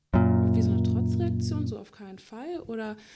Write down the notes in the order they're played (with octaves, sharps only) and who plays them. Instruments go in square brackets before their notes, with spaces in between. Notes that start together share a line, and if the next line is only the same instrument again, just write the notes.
[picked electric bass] F#2 A#2